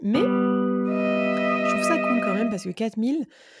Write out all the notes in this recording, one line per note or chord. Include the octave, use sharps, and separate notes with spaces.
G3 B3
D#5 E5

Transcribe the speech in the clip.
Mais je trouve ça cool quand même parce que 4000